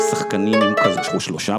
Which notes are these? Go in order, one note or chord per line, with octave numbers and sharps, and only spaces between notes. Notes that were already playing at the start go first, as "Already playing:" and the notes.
Already playing: A3 G#4
C#5
D5
E5
D5
F#5
E5